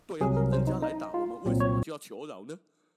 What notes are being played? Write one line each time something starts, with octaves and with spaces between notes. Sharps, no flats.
C2 C3 F#3 G#4
A#4
C5
D#4
D#4
F4
C2 A#2 F#3 C4
C#5